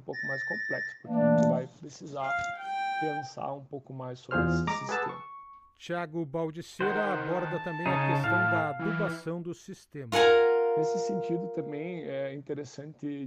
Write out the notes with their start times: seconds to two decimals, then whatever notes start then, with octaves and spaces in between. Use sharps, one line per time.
0.13 A6 A#6
1.06 E3 A3 A#3 D4
2.22 F5
2.57 G5
4.31 E2 F4 G#4 C5 F6
4.67 G#3 A#5 D6
4.89 G#4 B4 F#5 A5 E6
5.09 C#6
6.81 D#3 C5 F#5
7.38 A5
7.86 C#3 D#4 G#4 C#5
8.24 A2 F5
8.79 E3
10.12 F4 A#4 F#5 G#5 A#5